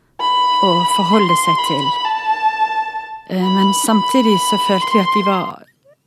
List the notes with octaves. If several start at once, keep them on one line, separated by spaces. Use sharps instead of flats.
B5
C6
B5
A5
B5
B5
C6